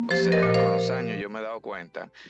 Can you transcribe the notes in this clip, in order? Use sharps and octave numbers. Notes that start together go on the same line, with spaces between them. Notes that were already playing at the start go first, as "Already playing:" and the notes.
Already playing: A#3
F3 G4 C5
A#4 D#5
A#2
C5 F5